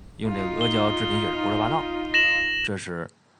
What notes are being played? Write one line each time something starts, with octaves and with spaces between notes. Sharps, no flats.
D#4 F4
G7
A#6 E7 F#7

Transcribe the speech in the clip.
用这个阿胶治贫血是胡说八道，这是